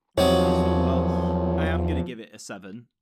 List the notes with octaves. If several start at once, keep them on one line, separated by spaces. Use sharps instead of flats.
E2 C3 D#3 F3 F#3 C#5